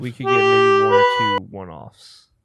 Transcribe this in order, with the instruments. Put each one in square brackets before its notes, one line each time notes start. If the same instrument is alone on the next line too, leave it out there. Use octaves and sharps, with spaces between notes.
[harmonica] G4
B4